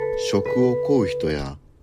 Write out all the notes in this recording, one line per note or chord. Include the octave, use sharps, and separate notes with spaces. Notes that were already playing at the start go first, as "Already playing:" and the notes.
Already playing: A4 B4
B4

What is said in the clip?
食を乞う人や